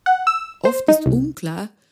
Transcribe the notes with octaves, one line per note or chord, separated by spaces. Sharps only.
F#5
E6
C5
D#4
C2